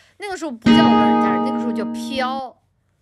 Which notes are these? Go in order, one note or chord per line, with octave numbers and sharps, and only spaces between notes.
A#3 D#4 G#4